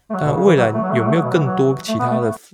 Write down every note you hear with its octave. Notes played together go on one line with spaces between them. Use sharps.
A3
F#3
B2
C#3
E3
F#3
A3
F#3
A3
F#3
A3
F#3
B2
F#3
E3
F#3
A3
B3
A3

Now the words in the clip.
但未来有没有更多其他的